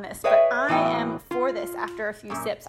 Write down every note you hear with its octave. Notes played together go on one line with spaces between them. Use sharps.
G#4 B4 C#5 D#5 E5 G5
A2 E3 F#3 B3 G5
F4
F#2 A#2